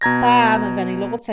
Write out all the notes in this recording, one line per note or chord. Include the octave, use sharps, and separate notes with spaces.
B2 A#5 G#6 A#6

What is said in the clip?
פעם, ואני לא רוצה